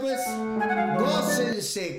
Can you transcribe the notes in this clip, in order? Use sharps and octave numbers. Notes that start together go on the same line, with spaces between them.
F#5
A3
G#3
A3 G#5
F#5
G#3
F#3 F5
F3 C#5
B4
D3 D5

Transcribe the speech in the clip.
Pues gócense